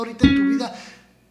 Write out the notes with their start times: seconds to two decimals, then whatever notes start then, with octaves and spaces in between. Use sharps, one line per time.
0.24 C#4